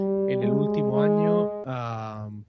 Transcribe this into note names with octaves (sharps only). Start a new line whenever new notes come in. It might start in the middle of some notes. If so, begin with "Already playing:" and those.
Already playing: G3
G#3
G#3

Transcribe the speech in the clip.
en el último año, ah,